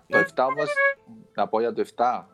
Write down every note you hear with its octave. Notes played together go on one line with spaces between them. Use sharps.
C#5
C5
D#5
D5
C#5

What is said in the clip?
Το 7 όμως, να πω για το 7.